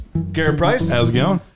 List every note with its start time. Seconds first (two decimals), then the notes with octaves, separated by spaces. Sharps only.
0.15 F#2 E3
0.47 D3 E3
0.64 D3
0.80 F#2 E3
1.03 E3
1.13 D3 F#3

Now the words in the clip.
Garrett Price, How's it going?